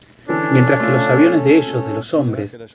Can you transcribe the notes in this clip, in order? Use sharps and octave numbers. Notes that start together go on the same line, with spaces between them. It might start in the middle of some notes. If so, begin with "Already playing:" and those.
D3 E3 C#4 D4 A4 C#5
A3 F4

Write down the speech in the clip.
Mientras que los aviones de ellos, de los hombres,